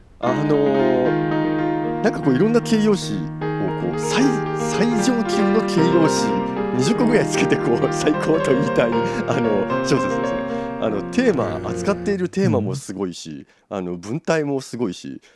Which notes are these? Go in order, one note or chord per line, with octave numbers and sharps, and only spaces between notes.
F4
G#3 D#4
D#4
G#3
D#4
F4
D#3 F4
D#4
D#3
F4
A#3
D#3
A#3
D#3
D#3 G#4
A#4
A#3
G#4
A#4
G#4
D#3 G4
G4
A#3
G#4
F4
G3 G4
F4
G4
G3 F4
C3 A#4
C5
A#4
A#3
A#4
G3 G#4
G#4
D#3
D#4
F4
A#3 G4
F4
D#3
G4
F4
G3 C5
C#5
C5
A#3
C5
A#2 A#4
A#3
C#5
C3 C5
C5
A#3
C#5
A#3
F3
A#2
F3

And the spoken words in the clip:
あのー、なんかこういろんな形容詞 をこう最最上級の形容詞20個ぐらいつけてこう最高と言いたいあの小説ですね。あのテーマ扱っているテーマもすごいし、あの文体もすごいし